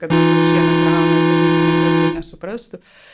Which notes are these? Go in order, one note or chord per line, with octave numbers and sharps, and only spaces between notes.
E3 D#4 F4